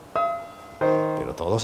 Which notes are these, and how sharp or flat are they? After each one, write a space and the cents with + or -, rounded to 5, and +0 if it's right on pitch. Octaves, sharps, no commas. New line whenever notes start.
F5 -45 D#6 +40
D#3 +10 C5 +0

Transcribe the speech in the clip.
Pero todos